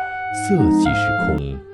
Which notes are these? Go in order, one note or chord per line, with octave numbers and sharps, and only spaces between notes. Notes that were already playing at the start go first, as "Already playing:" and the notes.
Already playing: F#5
G#2
F3 G#3 C4 D#4
G#2 F5
F3 G#3 C4 D#4